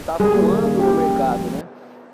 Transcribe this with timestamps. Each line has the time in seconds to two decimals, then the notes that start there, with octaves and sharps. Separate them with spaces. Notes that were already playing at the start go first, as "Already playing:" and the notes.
0.20 G3 G#4
0.35 A#3
0.50 D#3
0.64 C#4
0.79 A#3 G4
0.94 C#4
1.09 F3
1.25 F3
1.39 G#3